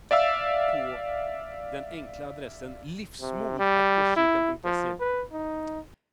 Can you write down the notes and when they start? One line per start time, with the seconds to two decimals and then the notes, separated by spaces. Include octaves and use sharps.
0.11 D5 E5 F5 E6
3.21 C3
3.59 G3
4.16 E4
4.64 F3
5.00 B4
5.32 D#4